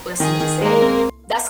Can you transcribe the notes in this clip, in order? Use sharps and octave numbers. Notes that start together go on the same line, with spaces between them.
D#3 G#4
D#3
G#3 A#3 A#4
C4